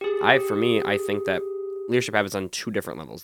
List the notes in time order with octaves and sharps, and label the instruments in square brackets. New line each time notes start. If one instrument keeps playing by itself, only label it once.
[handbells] G4 G#4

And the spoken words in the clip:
I, for me, I think that leadership happens on two different levels.